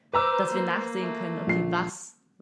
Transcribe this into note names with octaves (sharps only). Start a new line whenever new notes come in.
B4 C5 A#5 D6 E6
A#3
A3
A#1 C7